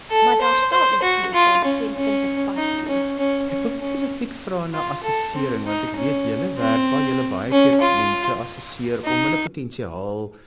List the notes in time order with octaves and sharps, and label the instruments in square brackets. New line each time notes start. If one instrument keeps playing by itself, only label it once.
[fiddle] A4
C5
C5
F#4
F4
C#4
C#4
D#4
C#4
C#4
C#4
C#4
F4
A4
C4
D#4
C#4
C4
C#4
F4
D#4